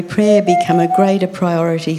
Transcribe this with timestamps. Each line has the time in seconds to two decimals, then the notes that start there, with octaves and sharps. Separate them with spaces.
0.24 D#5
0.47 F5
0.68 F#5
0.89 F#5